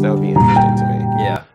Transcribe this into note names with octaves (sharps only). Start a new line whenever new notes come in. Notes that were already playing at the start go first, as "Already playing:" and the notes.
Already playing: D3 G3
A#2 G3 A#5
G5